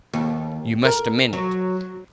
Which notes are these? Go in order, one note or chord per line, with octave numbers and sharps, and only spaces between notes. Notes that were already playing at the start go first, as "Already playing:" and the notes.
D#2
A#4
F#3